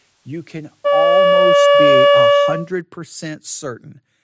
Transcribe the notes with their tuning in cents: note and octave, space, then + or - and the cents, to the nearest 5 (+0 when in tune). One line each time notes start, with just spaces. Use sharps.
D5 -45